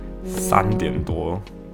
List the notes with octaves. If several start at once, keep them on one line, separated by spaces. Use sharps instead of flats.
F#3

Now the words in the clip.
三点多、